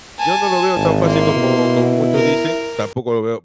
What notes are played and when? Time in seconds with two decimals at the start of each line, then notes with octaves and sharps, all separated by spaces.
0.19 G#5 A5
0.76 G#1
1.05 A#3 E4 C6
1.35 B2
2.15 A#4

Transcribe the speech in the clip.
yo no lo veo tan fácil como, como muchos dicen. Tampoco lo veo.